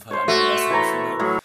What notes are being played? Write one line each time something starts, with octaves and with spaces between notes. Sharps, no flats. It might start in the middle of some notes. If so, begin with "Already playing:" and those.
C5 C#5
A3 F#4
E3 C#5 A#5
A2 F#3 C#5